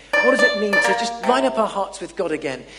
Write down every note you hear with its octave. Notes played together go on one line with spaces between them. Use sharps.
D5
D5
D5
A#3
C3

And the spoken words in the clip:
What does it mean to just line up our hearts with God again?